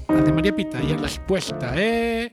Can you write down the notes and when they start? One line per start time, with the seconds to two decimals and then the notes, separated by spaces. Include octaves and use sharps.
0.09 F2 C3 D#3 G3 C4 D#4
0.78 D#2 D3 G3 A#3 D4
1.47 D3 F3 A3 D4